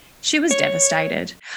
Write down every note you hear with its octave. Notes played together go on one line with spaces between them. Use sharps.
C#5